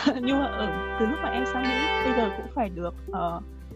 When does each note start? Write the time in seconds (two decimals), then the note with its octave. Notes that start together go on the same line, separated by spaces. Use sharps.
0.22 G3 G4 B4
1.65 A4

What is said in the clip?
nhưng mà ở từ lúc mà em sang mỹ bây giờ cũng phải được uh,